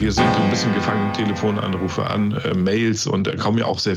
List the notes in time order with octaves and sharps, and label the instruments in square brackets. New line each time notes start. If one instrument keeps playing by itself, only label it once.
[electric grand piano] G2 F3 G5 [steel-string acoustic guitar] G#3 B3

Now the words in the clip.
Wir sind ein bisschen gefangen, Telefonanrufe an, äh, Mails und da kommen ja auch sehr